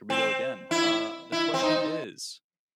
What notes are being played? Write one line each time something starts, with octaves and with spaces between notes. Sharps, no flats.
C4
E4
E4
C4
D#4